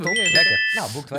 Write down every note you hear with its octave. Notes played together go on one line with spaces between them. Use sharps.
B6
G7
E7
A6